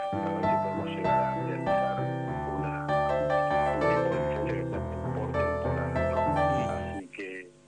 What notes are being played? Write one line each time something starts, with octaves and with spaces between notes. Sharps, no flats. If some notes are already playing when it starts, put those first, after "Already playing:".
Already playing: D5 G5
G2 E3
G1 E5 A5
G2 E3
C2 E5 A5
C3 E3
C2 D5 G5
C3 E3
D2
D3
D2 D5 G5
C5 E5
D3
D5 G5
D2 D5 G5
C5 E5
C3 E3 A4 D5
C5
D2 C5
C3 E3
E1
E2 C3
E1 A4 D5
E2 C3
E1 C5 E5
E5 A5
E2 D3
D5 G5
E1